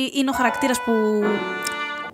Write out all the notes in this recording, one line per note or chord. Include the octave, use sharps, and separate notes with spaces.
F5 F#5 B5
B4 C#5 F5 A5
F#3 A3 D4 F4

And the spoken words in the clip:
είναι ο χαρακτήρας που ε,